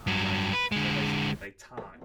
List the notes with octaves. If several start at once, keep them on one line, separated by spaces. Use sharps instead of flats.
G2 F#3
B4
D3 G#3